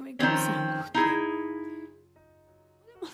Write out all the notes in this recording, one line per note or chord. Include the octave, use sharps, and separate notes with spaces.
D#3 F3 C4 C#4
D#4 E4 G#4